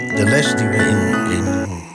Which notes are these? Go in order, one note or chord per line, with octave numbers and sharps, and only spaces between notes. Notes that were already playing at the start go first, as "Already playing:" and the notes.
Already playing: B2 B6
A3 C#4 B6
G#6 B6
B2 F#6 A6
B6
A3 C#4 F#6 A6
A2 D#6 F#6
C#4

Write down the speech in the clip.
de les die we in, in